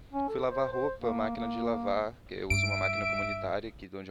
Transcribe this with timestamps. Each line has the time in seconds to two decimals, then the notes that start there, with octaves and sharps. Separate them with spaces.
0.13 C#4
0.28 A4
0.49 C5
0.72 C5
1.02 A#3
1.36 A#3
2.50 G2 E5 D7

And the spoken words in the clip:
Fui lavar roupa, máquina de lavar, que eu uso uma máquina comunitária aqui de onde